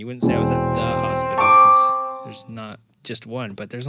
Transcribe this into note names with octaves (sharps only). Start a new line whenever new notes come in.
E1 C4
A5 C#6 D6